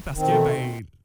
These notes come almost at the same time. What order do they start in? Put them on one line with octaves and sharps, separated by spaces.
D#3 C4 B2 A3